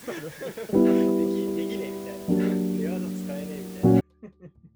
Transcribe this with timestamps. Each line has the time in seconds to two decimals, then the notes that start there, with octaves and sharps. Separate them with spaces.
0.73 G3 B3 E4
2.28 F#3 A#3 D4 G4
3.83 A#2 F#3 C#4 F#4